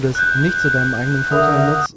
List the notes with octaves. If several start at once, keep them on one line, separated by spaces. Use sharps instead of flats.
F#6 G6
D3 A#4 E5 F#5 D#6 E6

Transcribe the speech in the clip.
das nicht zu deinem eigenen Vorteil nutzt,